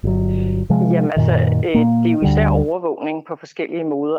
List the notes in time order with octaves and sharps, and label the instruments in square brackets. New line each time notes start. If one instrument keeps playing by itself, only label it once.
[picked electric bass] G1 F#3
C3 F3 G#3
F#2 A#2 D#3
A#2 A#3
D2 D3 G3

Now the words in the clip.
Jamen altså, øh, det er jo især overvågning på forskellige måder.